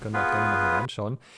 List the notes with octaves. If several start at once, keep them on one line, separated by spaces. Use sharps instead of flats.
B3 F4 G#4 B4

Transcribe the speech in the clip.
könnt ihr auch gerne nochmal reinschauen.